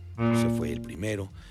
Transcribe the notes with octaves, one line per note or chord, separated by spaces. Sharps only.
A#2